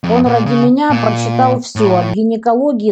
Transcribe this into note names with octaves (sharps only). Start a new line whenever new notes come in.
F2
A#2
C#3
A#2
A2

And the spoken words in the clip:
Он ради меня прочитал все, от гинекологии